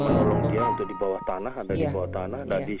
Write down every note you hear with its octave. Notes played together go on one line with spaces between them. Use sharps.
E2 A#2 D#3 F3 G3 D#4
A#5 D#6
F#1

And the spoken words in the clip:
menolong dia untuk di bawah tanah ada ya, di bawah tanah dan ya. di